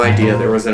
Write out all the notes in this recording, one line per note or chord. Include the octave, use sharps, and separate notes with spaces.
G#2
E3
A#2